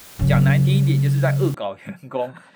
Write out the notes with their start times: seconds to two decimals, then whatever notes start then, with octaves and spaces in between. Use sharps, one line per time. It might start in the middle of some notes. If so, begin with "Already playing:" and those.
0.19 C#3 F#3